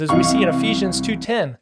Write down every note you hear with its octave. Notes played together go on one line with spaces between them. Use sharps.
C2 E3 D#5 F5 C#6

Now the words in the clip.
as we see in Ephesians 2:10